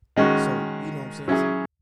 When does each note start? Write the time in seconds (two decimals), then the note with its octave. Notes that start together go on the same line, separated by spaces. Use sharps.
0.16 D#3 G#3 C#4 F#4
1.28 F#3 C#4 E4 G#4